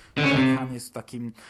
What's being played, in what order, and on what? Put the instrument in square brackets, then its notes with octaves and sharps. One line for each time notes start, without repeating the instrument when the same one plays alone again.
[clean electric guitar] D3
C#4
D3
C3